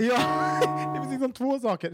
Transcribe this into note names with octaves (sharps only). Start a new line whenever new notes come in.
D3 D#4 F#4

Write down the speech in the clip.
Ja, det finns liksom två saker.